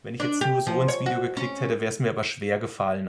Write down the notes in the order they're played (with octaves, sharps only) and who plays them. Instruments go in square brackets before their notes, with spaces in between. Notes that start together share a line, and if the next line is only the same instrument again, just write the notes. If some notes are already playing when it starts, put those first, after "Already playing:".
[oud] D4
G4
F3
C#5
F#4
C#4